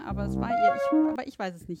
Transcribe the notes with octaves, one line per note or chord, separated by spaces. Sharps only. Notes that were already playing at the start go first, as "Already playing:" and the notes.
C2
F5
C#5
D#4